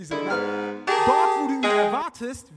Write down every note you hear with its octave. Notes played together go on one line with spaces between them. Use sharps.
D3 G3 G#3 E4
G#2 B3 F6
G4 G#4 A#4 A5
G#3 G#4 G5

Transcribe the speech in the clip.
diese? Nein. Dort, wo du ihn erwartest,